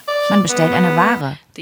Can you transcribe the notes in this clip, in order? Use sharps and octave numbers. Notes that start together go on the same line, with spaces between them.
D5
B3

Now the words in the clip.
Man bestellt eine Ware,